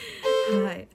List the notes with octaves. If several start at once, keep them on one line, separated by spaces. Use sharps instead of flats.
A4 C5
A4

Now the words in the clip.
はい。